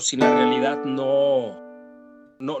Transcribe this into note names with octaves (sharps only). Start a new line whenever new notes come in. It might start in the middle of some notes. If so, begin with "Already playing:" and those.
B3 D4 A4 D5